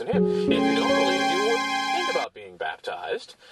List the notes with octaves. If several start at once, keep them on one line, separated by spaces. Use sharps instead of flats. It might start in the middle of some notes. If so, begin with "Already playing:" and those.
F#3 G#4
A3 C#4 G5 G#5 C6
C#5